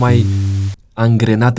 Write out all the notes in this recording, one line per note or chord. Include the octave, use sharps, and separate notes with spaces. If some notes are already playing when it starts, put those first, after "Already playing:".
G2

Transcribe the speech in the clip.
mai angrenat